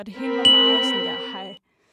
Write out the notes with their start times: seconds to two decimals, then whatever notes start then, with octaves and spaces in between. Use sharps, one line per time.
0.14 C4 A#4 B5
0.45 F#7